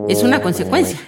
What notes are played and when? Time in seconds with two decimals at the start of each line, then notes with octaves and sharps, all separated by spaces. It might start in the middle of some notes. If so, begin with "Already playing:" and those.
Already playing: G#2
0.52 F#2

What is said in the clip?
es una consecuencia.